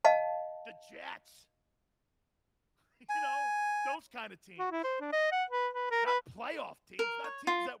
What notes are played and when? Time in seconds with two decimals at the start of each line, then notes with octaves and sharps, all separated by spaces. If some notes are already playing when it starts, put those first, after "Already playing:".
0.05 D#5 F5 A5
3.09 G#5
4.58 F#4
4.72 E4
4.84 C5
5.01 D4
5.13 D#5
5.32 F#5
5.50 B4
5.74 B4
5.91 A#4
6.07 B4
6.99 A#4
7.24 C#5
7.47 F4